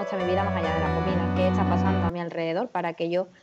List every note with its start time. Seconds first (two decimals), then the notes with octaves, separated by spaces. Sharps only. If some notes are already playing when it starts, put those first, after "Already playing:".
Already playing: B4 C#5 D5 E5
0.20 F#2 D5 F#5
0.42 C#5 E5
0.63 E2 B4 D5
0.85 D4 F#4
1.07 F#2 B3 D4
1.36 D4 F#4
1.66 B3
1.85 D4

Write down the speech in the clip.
está mi vida más allá de la comida? ¿Qué está pasando a mi alrededor para que yo